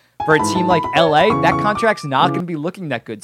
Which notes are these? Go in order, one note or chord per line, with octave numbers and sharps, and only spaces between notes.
G#5
A5
G#2 E3 B5
A5
B5
B5
C#5
A5
B5
E2 C#3 E3 C#6
C#6
D6
C#3 E3